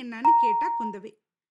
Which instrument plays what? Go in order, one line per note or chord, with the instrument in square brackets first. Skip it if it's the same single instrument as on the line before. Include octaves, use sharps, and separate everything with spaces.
[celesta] A#5